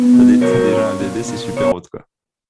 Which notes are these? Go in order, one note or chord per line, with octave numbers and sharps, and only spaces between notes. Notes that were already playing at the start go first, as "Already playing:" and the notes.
Already playing: B3
B2
F#3 A#4 C#5
C#4
A#2
A#2
B2 C#5